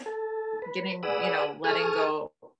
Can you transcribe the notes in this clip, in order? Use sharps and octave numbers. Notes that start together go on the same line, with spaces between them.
A4
B4
G#4 B4 D5 F#5 D#6 E6
G#4 A4 C#6 D#6 F6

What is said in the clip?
getting you know letting go